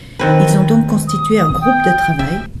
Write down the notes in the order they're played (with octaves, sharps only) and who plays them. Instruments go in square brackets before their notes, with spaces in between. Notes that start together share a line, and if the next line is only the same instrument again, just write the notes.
[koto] D#3 C4 B4
[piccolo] D#6
G5
[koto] E5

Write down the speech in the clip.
Ils ont donc constitué un groupe de travail